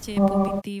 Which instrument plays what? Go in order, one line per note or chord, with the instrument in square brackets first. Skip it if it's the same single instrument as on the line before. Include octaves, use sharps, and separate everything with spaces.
[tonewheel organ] G3